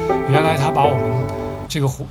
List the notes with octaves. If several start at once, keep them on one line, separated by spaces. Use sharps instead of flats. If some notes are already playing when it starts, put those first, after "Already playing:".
Already playing: E3 A4
F2 G4
G4
G1
G1 A4
G1